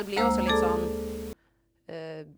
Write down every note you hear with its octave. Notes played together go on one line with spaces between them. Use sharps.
D2 G#3 A#3 C5 A#5 E6
G#4 A4 D5 A5 D6 G#6